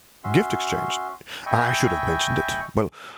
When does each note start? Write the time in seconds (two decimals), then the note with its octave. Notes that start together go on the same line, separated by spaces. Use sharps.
0.24 C#4 F#4 E5 C6
1.46 D#5 E5 G5 G#5 B5 C#6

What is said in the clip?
Gift exchange? I should have mentioned it. Well,